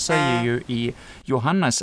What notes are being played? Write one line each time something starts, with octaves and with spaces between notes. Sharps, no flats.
F3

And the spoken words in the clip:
säger ju i Johannes